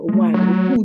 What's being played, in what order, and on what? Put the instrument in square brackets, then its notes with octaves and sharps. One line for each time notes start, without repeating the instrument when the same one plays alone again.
[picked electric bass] G#3
A3
[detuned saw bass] F#3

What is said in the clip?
au moindre coup